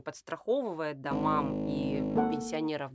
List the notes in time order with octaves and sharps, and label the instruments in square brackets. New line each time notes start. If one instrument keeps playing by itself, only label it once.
[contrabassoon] G#1
[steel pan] A#3 A4 F#5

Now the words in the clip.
подстраховывает, да, мам и mm-hmm. пенсионеров,